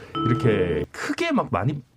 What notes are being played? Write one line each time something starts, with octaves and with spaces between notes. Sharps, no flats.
D2 E4
D3 F3 A3 C4